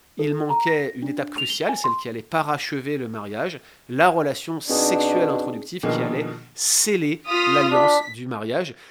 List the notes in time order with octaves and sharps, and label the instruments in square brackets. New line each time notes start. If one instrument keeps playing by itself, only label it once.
[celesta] A4
A#5
A#6
D4
F7
G7
G#5
C6
[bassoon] B2 [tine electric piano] C4 D#4 G#4 [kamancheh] D4
[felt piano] B2 D3 D#3 F3 A#3 G#4
[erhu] F4 [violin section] D#6 F6 B6
[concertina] D4 [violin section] B6